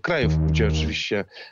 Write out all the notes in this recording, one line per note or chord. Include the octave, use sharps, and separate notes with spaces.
D#2 D#3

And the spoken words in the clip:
krajów, gdzie oczywiście